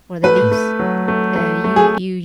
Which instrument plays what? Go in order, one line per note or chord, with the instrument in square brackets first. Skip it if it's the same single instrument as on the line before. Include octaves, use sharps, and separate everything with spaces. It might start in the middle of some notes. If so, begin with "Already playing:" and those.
[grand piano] A3 [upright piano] B4
[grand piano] A3
F#3
A3
A3
A3
[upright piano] G#4